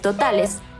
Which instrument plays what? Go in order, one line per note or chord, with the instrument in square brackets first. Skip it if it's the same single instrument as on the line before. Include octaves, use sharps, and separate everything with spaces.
[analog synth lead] D#5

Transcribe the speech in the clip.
totales,